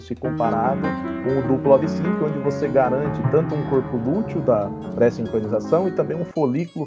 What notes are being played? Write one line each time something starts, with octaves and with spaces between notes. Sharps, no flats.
D#3
G#3
F#2
C4
E4
F#3
D#3
A3
F#2
G#3
C#4
C#3
D#3
A3
D#2
C3
D#3
C2
C#3
F#3
C#2
D#3
A3
F#2
D#3
F#3
G#2
C4
F#4
F#3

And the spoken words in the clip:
se comparado com o duplo OV-Sync, onde você garante tanto um corpo lúteo da pré-sincronização e também um folículo